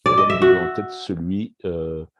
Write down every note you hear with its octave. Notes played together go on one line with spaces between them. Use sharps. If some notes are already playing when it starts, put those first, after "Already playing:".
D5
D#5
E5
F#4